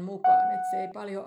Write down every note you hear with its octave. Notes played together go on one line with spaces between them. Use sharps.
F#5